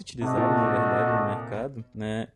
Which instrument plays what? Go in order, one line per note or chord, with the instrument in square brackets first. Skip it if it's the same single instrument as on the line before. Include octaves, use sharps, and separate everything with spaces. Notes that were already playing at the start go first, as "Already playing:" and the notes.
[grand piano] C3 [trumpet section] A3 D4 F#4 A4 D#5
[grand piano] A#2